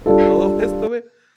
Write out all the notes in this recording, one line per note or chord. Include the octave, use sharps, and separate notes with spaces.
G3 D4 F4 A4